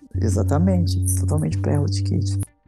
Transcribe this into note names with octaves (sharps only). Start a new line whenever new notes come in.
F#2
G2